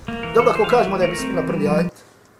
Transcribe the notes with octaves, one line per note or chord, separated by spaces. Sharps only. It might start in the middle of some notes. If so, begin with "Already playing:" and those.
A#3
E3 A#4
E3 A4
E3 C5
F5
A3 E5
E3
A3 A#4
C4
E3
G3
F3